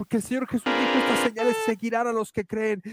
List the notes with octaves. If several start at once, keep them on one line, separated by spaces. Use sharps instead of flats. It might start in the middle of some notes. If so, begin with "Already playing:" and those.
C4 D4 F4 G#4 A#4 B4
A4